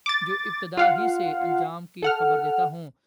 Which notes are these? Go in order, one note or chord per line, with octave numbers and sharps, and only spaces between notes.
D6 A6
F4 F5 F#5
A4 F#5 F6